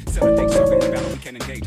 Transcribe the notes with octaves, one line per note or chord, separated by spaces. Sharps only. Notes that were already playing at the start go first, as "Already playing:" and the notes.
A2 E3 D5
D5
C#5
C5